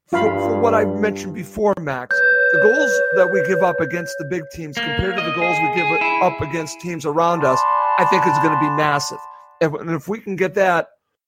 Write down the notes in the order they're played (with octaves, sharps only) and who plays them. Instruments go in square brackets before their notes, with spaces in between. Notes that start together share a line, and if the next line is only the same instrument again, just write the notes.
[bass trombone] G2 [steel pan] F4 F5 B5
[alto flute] B4 [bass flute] C#5 [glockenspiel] G6
[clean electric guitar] A#3
D#5
G#4
G#4
E4
[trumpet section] D5 F#5 G#5 A5 B5 C6